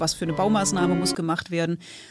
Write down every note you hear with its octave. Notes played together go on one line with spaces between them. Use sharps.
D3 B4
C#4 F4 F#4